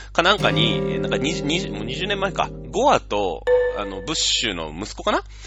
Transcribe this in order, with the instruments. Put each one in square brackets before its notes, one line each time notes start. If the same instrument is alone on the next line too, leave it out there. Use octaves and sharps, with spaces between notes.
[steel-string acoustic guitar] D#3 G3 A#3 C4 C#4
[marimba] B4